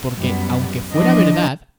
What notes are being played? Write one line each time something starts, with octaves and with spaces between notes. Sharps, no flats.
F#2 G3 B3
E3 F3 D4 D#5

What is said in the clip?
porque aunque fuera verdad,